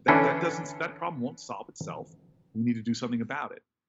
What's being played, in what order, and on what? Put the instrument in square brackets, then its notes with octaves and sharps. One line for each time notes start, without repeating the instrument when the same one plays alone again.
[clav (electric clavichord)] D3 E3 C#4 D4 A4 B4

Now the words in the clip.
That that doesn't that problem won't solve itself we need to do something about it.